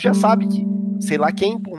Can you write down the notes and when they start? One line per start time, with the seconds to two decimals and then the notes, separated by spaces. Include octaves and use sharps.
0.05 G3 A3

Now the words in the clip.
já sabe que, sei lá quem, por